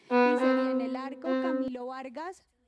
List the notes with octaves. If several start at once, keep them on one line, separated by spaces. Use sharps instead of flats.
B3
C4
C4